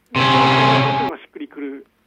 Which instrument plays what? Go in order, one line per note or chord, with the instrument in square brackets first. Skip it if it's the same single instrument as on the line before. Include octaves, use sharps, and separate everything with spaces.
[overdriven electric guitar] C3 C#4